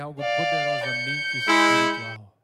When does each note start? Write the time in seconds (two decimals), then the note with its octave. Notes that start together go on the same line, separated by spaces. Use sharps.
0.20 D5 F5
0.85 G6 C#7
1.48 G#3 E4